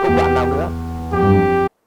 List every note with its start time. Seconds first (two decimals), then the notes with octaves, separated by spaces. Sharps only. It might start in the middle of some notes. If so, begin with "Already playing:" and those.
Already playing: G4
0.08 E2
1.12 F2 G4
1.22 G2
1.33 F2